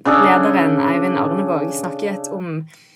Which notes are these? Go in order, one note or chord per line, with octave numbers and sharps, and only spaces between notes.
C#3 D4 G#4 A4